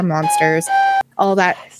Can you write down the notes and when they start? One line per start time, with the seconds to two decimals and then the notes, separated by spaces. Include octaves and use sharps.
0.23 G#5
0.69 G5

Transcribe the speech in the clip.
Monsters, all that,